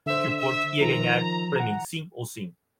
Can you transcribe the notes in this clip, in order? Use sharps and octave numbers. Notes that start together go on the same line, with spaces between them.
D3 C5 E5
E5
D#3 F3 A#5
F#5 A#5